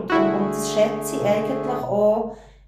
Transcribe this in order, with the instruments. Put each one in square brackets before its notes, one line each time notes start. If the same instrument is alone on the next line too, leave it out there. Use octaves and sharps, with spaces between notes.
[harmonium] D3 A3 G#4 [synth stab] E4 F#4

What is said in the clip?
Und, und, und das schätze ich eigentlich auch,